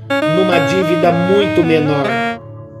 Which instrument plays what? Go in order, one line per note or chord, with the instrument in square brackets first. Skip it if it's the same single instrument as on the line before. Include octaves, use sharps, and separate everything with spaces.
[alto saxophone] C#4
D#4
C#4
D#4
B3
C#4
D#4
B3
C#4
G#3
A#3